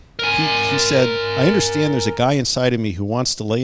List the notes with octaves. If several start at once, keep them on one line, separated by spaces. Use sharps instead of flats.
A#4 G#5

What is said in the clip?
he he said, "I understand there's a guy inside of me who wants to lay